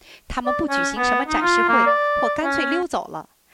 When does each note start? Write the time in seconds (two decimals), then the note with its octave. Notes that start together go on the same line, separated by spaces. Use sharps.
0.46 D5
0.70 C#4
0.97 B3
1.28 D#4
1.41 F4
1.68 A#3
1.86 D5
2.44 C#4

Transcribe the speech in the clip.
他们不举行什么展示会，或干脆溜走了。